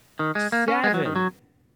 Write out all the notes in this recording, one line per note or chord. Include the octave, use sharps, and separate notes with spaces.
D#3
G#3
A#3
C#4
G#3
F#3
D#3
F#3